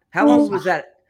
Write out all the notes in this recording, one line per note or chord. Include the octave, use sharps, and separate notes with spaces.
D4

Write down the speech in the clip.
How long was that?